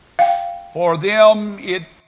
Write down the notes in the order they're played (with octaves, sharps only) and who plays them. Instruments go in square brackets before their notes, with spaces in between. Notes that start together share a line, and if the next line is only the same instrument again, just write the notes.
[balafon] F5 G5